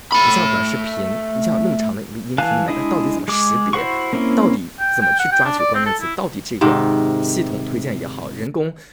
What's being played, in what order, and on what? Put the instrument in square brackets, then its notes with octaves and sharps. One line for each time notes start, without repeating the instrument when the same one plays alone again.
[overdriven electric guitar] A3 B5
[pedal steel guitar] E3 F5 G#5 A5 F#6
G#3 D4 E4 D#5
G#3 D6
E4 F#4 C5 F#5 C#6
A#3 C4 C#4 E4
[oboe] G5
G5
F#5
G5
D4
D5
C4
A4
E4
[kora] G#2 C3 D#3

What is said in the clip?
不像短视频，你想那么长的一个音频里面，它到底怎么识别，到底怎么去抓取关键词，到底这个系统推荐也好，人工